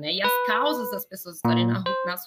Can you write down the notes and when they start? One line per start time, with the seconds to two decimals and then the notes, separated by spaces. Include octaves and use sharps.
0.24 B4
1.45 A#2
1.86 C5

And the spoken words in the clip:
né? E as causas das pessoas estarem na, nas